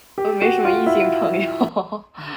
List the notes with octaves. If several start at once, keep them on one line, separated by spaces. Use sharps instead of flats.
G4
F#4
F4
E4